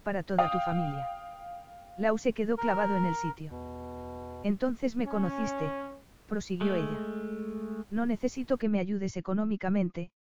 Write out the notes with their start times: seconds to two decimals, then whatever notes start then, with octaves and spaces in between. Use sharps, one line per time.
0.38 F5 G5 D#6
2.58 A#4
3.51 E2 B2
5.05 C#4
6.61 G#3 A3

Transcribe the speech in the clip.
para toda tu familia. Lau se quedó clavado en el sitio. Entonces me conociste, prosiguió ella. No necesito que me ayudes económicamente,